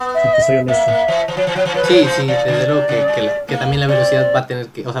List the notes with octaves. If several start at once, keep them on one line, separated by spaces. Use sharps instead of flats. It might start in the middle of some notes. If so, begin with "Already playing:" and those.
Already playing: B3
E5
D#5
E5
A#3 E5
A#3
E3
E3
F3
E3
F3
E3
F3 B4
E3
F3
E3 C5
E3 D5
D3
C3
C#3
G3
A#3
C4 D5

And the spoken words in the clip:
si te soy honesto. Sí, sí, desde luego que, que, también la velocidad va a tener que, o sea,